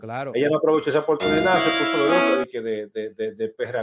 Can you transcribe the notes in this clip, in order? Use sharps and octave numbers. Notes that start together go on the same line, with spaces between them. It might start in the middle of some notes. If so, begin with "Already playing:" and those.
C6
C#2 F#2 F5
E4 C5 C#5 D#5
B3 C#4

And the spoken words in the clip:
Claro. Ella no aprovechó esa oportunidad, se puso de loca, dije, de, de, de, de perra